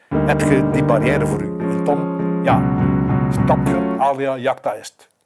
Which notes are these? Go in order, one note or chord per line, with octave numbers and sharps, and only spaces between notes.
D2 D3 G3 A#3 D#4
D2 D3 G3 A#3 D#4
D2 D3 G3 A#3 D#4
D2 D3 G3 A#3 D#4
F3 G#3 C#4
F3 G#3 C#4
F3 G#3 C#4
F3 G#3 C#4
C#2 B2 F#3
C#2 B2 F#3
C#2 B2 F#3
C#2 B2 F#3
F#3 A3 C#4 F4